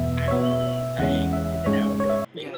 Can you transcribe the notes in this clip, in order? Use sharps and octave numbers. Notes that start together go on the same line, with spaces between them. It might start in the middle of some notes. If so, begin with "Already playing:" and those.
Already playing: E2 B2 B3 E5
C#5
B2 B3 E5
E2 C#3 E3 G#3 C#4 F#5
E5
G#2 G#3 C#4 C#5
C#5
E5